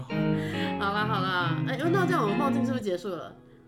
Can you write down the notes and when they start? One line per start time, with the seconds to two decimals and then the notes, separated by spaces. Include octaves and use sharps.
0.10 D#3 G#3 D#4 A#4
0.32 G#2
0.53 F#3 C#4 G#4
0.75 F2
0.97 C3 F3
1.18 C#2
1.40 C3 D#3
1.62 C#2
1.83 C3 F3 C4
2.04 D#3
2.26 F#3 A#3 F4 G#4
2.47 A#2